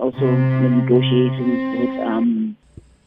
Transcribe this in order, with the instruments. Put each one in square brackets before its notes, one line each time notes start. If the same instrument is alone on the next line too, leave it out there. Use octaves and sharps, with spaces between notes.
[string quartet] C3
C3
C4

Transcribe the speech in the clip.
also the negotiations with um,